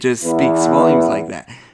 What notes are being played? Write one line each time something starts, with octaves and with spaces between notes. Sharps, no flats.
E2 E3 B3 E4